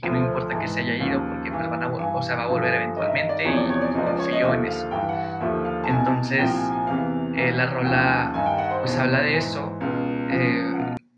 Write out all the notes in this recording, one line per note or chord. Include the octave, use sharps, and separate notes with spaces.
D2 D3 F3 B4
C5
G#2 E3 A5
D#2 C#3 F3
G2 E3
G2 E3 G#5
G2 D3 F3
G2 D#3 D#5
E5
D#5
D5
E2 C3 F3 C#5
D5
C#5
D5
C#2 C#3 F3 D#5
D5
C#5
D#5
D#2 D3 F3 E5
F5
G2 E3 G5
F#5
F#5
D#2 D3 F3 E5
F5
A5
C2 B2 G#5
A5
C2 A#2 F3 G5
G#5
G#5
E2 C3 E3 F5
C2 C3 E3
D#2 C#3 F3 G5
G#5
A5
G2 D#3 G#5
G5
F#5
C5
E2 B2
G#2 E3
C#2 B2 F5
C#2 C#3 F3
F#5
B2 F5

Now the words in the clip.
que no importa que se haya ido porque pues van a o sea, va a volver eventualmente y confío en eso. Entonces, eh, la rola pues habla de eso. Eh,